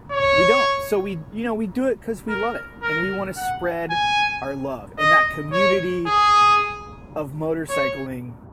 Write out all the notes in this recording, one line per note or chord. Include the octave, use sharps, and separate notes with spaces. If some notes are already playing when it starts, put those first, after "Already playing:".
C#5
A#4
A#4
F#5
G#5
D#5
C#5
G#4
C#5